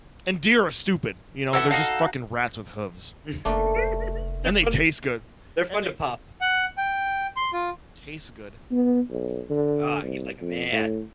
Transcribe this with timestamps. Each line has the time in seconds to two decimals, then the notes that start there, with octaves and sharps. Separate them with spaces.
1.53 E3 F#4 A4 E5
1.71 D#4 F#4 A4 F5
3.45 F1 A3 A#3 D4
6.41 F#5
6.78 G5
7.37 C6
7.53 F4
8.71 B3
9.10 B1
9.50 D3
10.02 C2
10.41 F2
10.72 A2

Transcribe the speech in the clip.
And deer are stupid. You know, they're just fucking rats with hooves, and they taste good. They're fun to pop. And they fucking taste good. Ah, eat like a man.